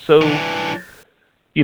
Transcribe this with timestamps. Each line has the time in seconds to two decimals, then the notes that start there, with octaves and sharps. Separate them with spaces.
0.22 E3 D4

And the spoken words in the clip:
so you